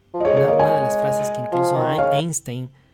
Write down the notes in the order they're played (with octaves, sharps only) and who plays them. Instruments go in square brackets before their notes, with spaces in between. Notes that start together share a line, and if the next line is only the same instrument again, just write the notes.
[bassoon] F3
[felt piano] D#5
G#4 C#5
[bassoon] G#3
[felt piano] G#4 C#5
[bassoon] A#3 [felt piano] A#4 D#5
[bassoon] G#3 [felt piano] D#5 G#5
[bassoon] F3
D#3
[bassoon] C#3 [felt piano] C#5 F5